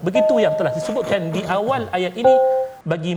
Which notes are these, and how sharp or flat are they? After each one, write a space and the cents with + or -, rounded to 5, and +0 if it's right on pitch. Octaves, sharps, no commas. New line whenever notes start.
D#5 +10 A5 +0
C5 +0 G5 +0